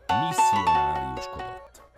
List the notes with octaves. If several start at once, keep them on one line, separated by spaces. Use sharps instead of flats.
C#5 F#5 A5
F#4
A5 C#6
C#5 B5
A5 C#6
F#4
F#4
C#5
F#4